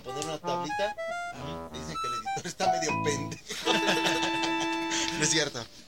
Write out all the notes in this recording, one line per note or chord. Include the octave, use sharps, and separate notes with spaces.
G4
F3
G#5
E5
F5
E2
D#2
E6
G5
E5 F#5
A1 B5 D#7
E4 A5